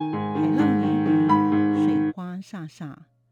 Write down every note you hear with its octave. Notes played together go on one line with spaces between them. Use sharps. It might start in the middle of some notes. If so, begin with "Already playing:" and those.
Already playing: D#3 G#5
G#2
D#3
G#2
D#3
D#3
G#2 B5
G#2
D#3